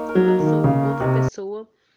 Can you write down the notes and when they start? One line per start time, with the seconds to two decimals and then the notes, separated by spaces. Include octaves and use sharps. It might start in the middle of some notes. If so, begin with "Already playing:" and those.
Already playing: A#3 D#4 C#5
0.09 A#4
0.15 F#3
0.28 D#4
0.40 D#3
0.46 A#3
0.64 C#3 C#5
0.83 A#4
1.00 C3 D#4